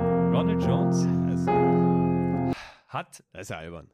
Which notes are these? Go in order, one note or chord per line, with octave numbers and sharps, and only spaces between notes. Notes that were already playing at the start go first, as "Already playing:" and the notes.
Already playing: F2 C3 F3 A#3
F2 C3 F3
F2 C3 F3 G#4
C3 F3